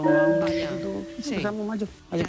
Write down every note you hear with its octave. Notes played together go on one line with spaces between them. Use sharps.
E4 C#5 D5